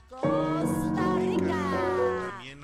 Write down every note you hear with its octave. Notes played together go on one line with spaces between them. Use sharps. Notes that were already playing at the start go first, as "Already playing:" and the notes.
D#3 C#5
F#1
F#3
F#2
F#3 C#5
B4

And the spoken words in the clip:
Costa, Rica. También